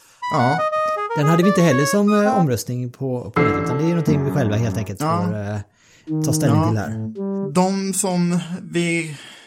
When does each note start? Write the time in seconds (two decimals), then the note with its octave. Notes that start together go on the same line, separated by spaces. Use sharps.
0.23 B5
0.39 F#5
0.58 D#5
0.72 D#5
0.97 G#4
1.10 A#4
1.22 G#4
1.43 D5
1.58 C#6
1.71 C#5
2.08 D#6
2.25 C4
3.36 A1 D3 E6 C7
3.70 A4
4.07 F#2
6.09 D#3
6.85 A2
7.17 G3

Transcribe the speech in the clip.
Ja, Den hade vi inte heller som eh, omröstning på, på nätet, utan det är någonting vi själva helt enkelt Ja. får eh, ta ställning Ja. till här. de som vi